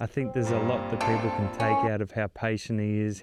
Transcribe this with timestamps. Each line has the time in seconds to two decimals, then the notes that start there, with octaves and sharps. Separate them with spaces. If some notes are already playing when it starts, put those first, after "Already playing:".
0.20 C4
0.45 G2 A#2
1.01 D4 F4 A4
1.60 A2 C#4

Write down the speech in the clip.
I think there's a lot that people can take out of how patient he is,